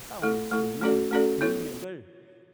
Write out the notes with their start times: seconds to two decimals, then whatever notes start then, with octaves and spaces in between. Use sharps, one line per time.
0.22 A3 E4 A4
0.52 A3 E4 A4
0.81 A3 C#4 F#4 A4 D5
1.11 A3 C#4 F#4 A4 D5
1.41 B3 E4 A4 C#5